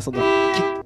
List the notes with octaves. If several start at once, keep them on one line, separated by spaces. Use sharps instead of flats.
E4 G4